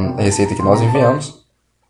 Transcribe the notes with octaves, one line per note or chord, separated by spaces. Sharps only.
C3 G3 A#3
A#4
A5
A#5
C3 G3 A#3 C6
A#5
A5
D5
C5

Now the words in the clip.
a receita que nós enviamos.